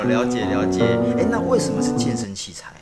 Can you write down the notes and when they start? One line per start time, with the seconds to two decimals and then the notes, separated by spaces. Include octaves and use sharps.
0.04 B2
0.23 B3
0.42 F#2
0.61 F#3
0.80 A#2 A#4 D5
1.00 B3
1.19 F#2
1.38 F3
1.57 D3
1.77 B3
1.96 A#2